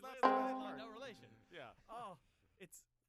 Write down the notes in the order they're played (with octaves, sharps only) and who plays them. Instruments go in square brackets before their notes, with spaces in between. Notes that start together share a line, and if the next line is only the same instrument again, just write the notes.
[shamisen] G#3 C4